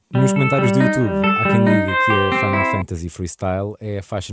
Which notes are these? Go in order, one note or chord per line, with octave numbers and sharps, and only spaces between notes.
G3
A4
G3
D#4
G3
A4
G3
D#4
C5
G4
C4
E4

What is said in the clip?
Nos comentários do YouTube, há quem diga que a Final Fantasy Freestyle é a faixa